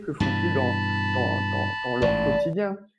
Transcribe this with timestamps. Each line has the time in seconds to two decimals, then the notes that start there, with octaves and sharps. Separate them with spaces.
0.20 G2 B2 E3 A5 B5
2.02 A1 G#2 D5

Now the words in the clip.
Que font-ils dans, leur quotidien?